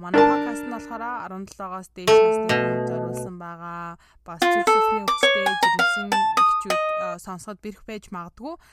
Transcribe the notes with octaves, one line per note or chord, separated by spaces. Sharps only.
D4 A#4 A5
A3
B2
F4
A4
D6
C#5
G#5
A#5
F5
A5
D#6
D#5